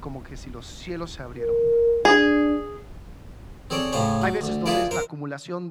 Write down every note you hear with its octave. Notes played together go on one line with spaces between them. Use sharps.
A#4
D4 G#4
C4 G#4 A4 C#5 D5
A2 C#3 G#4 C5 C#5
F#3
D2
E4 F4 G#4 A4 B4 D5
A#4 C5